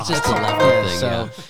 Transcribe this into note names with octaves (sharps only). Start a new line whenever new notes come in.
A#4
B3
A#3
D#4
C5